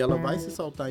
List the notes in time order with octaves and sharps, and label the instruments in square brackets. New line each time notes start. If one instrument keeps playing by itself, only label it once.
[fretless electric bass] E3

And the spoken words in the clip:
ela vai se soltar